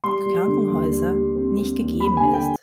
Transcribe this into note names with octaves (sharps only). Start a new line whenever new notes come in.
G3 C6
G3
D3
D#2
G3
G3
C4
C4
D#2
G3 B5
G#5
D3
G5